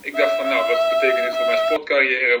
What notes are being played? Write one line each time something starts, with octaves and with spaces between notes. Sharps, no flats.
E5
E5
E5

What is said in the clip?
Ik dacht van, nou, wat betekent dit voor mijn sportcarrière?